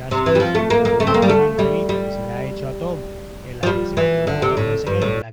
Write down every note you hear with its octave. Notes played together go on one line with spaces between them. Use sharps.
C3
E3
G3
F3
A3
A#3
A#3
A3
C4
A#3
G3
A3
G3
G3
F3
G3
E3
D3
C3
A2
G2
A2